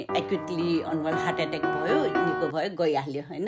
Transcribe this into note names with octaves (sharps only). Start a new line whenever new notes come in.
G2 G4
D#3
F#2
D#3
D#2 F#4
D#3
D#2 F#4
D#3 G4
D#2 F#4